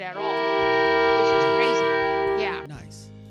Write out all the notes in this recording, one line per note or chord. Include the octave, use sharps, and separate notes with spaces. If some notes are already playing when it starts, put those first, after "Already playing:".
E4 G4 A#4